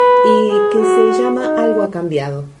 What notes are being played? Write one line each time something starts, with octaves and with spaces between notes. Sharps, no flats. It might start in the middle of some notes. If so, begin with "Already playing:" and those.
Already playing: B4
G#4
F#4
D#4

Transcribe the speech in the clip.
y que se llama Algo ha cambiado.